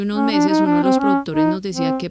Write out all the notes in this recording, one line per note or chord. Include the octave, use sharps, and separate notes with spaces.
C#4
D4
D#4
D4
C4
C#4
D#4
C4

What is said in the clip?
unos meses, uno de los productores nos decía que